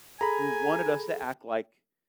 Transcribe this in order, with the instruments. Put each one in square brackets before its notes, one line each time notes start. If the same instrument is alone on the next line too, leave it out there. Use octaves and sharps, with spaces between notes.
[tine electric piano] G#4 A4 [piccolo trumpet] G#5 [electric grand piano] A#5 B5